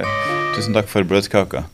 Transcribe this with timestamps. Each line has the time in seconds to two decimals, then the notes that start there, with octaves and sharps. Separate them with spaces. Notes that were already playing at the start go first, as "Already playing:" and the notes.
0.03 G1 G#2 C#5 D#5 C6 D6 B6
0.25 D3 F4
0.55 B4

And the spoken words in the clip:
Tusen takk for bløtkaka.